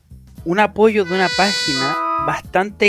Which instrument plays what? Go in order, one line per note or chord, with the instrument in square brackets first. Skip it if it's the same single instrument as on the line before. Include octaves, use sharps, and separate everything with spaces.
[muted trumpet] B4
[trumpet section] E4 D#6